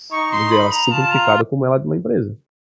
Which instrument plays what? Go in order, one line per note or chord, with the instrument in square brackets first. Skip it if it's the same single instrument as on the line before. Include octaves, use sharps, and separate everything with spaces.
[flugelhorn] D#4 [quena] C#6
[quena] C6
B5
A#5
[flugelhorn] F4 [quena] A5
[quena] A#5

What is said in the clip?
vou dizer, ela é simplificada como ela é de uma empresa.